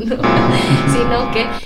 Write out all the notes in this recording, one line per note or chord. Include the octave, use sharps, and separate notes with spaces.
A#2 F#3 G#3 C4 E4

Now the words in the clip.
¿no? sino que